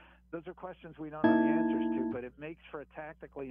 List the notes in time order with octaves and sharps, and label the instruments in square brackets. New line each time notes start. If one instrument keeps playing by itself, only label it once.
[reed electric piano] A#3 D#4 E4 A5 G#6